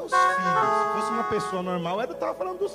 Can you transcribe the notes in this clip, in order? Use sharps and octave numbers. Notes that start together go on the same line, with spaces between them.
F#4 C5
C#5
F#4
C5
A4
A3 G#4
A3
F#4
F#4